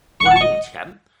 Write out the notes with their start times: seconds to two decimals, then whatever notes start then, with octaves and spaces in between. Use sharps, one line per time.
0.20 C#6
0.25 F#5
0.31 A5
0.36 C#6
0.41 D#5